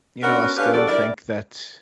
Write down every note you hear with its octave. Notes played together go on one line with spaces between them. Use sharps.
B3 C#4 D4 F#4 A#4
A3 C#4 D4 G4 B4 F5
C#3 F3 G3 F#4 A4 D5
G3 D4 E4 A#4 D5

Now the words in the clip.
You know, I still think that